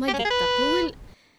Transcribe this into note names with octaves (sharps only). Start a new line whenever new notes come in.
G4
C#4
A#3
G#4
B4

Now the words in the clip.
مجد تقول